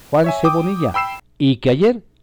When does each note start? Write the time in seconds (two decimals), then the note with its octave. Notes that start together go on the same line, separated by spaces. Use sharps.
0.24 C#5 E5 G#5
0.44 G5 D6 D#6
0.94 G5 B5 E6 C7 E7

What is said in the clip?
Juan Cebonilla y que ayer